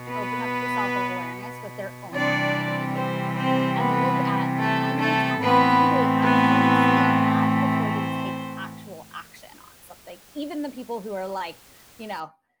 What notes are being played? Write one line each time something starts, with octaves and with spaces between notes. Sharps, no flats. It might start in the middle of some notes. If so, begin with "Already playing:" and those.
Already playing: B2
B3 B4
C3 E3 G3 C4 D4 D5
C4 C5
C4 C5
B3 B4
A3 A4
A3 A4
A2 E3 A3 B3 C4 B4
B3 B4
C4 C5